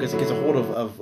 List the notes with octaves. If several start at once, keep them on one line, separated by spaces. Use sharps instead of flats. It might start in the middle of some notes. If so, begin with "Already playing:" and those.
Already playing: D3 F#3 E4
F#3 A3 E4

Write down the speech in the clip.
gets gets a hold of, of,